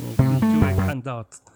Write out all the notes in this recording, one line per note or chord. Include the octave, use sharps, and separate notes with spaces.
C3
A3
F#2
F#2